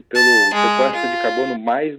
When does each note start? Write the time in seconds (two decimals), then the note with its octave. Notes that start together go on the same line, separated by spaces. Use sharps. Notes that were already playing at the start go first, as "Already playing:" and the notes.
0.15 A5
0.54 G#3
0.95 F4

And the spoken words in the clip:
pelo sequestro de carbono mais